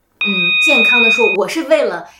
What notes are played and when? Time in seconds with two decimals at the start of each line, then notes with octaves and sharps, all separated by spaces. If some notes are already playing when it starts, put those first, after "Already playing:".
0.21 D#6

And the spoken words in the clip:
嗯健康的说我是为了